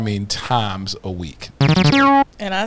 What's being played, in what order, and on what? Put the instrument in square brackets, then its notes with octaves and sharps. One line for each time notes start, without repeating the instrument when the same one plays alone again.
[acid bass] C#3
D#3
F#3
D3
C#4